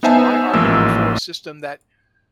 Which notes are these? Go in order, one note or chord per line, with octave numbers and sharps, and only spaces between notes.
B3 D#4 C5 E5 G#5 A5
A1 G#2 F3 A#3 E6